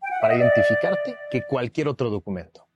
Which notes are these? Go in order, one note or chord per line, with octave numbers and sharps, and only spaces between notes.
G5
F#5
E5
D#5
D5